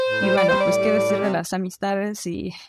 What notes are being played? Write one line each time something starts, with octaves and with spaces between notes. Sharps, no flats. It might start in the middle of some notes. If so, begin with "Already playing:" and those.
Already playing: C5
A2
G3
G3 D5
G3 C5
D5
A2
G3
A2
G3
C3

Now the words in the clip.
Y bueno, pues qué decir de las amistades y,